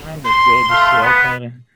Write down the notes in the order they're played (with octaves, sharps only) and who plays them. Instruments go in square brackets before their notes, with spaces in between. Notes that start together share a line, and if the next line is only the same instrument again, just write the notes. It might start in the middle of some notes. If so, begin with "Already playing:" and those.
[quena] C6
[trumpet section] A3 F5
B3